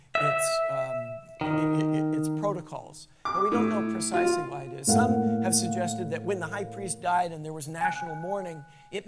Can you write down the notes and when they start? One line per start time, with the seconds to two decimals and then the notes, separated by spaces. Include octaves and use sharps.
0.15 E5
1.41 D#3
3.25 D6
3.52 A2
4.14 F4
4.87 A2 A#3 F5 F#5
7.81 G#5 F#6